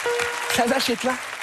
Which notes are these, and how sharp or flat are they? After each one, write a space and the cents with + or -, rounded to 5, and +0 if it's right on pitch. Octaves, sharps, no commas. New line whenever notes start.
A#4 +40